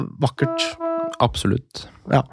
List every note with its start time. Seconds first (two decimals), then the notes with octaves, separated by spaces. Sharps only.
0.40 E4
0.79 E4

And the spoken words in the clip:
vakkert. Absolutt.